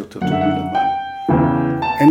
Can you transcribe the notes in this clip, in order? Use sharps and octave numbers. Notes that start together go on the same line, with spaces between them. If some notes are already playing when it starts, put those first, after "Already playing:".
F#2 D3 F#5
E5
F#5
G5
E2 C#3 E3
A5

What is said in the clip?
יותר טוב מלבן. אין